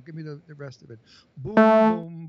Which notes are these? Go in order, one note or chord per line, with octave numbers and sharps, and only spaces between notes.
A3